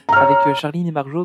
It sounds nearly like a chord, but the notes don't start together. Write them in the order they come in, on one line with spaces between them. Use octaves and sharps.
A#5 F6 C#5